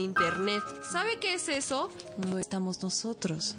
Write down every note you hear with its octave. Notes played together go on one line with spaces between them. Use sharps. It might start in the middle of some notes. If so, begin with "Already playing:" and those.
D#6 E6 G6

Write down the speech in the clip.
internet. ¿Sabe qué es eso? No estamos nosotros.